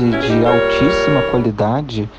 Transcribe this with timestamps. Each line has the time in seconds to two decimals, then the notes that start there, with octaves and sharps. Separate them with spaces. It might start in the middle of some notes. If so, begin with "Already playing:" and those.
Already playing: B2 G3
0.10 C#4 E4
0.20 G#4
0.28 D#4 G4
0.45 A#2 G3 A#4 C#5
1.15 G2 E3 G3